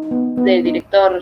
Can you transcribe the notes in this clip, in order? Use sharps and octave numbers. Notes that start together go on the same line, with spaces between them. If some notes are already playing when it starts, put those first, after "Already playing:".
Already playing: D#4
B3
B3
D#4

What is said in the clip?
del director